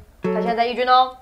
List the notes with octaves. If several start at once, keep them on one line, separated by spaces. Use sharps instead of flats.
F#3 A4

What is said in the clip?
他现在在一军哦。